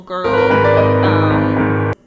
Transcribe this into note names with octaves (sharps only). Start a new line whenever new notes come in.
G#1 A#4
B4
A#4
G#2 D#3 B4
D5
G#1 D#5
G#2 D#3
G#1
G#2 D#3